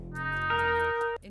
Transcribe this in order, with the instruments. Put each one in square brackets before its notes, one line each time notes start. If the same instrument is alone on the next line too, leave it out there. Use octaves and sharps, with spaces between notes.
[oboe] D#4
[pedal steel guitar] A#4